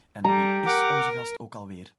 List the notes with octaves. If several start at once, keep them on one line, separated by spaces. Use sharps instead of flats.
G3 G4 A#5
A#4 F#5 D6